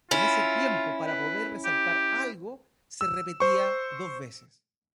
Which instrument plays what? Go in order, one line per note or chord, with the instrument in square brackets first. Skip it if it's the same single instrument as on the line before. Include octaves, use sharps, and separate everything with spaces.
[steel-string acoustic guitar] C#4 E4 [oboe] F4
[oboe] B4
G4
[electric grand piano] E6
C5 C#6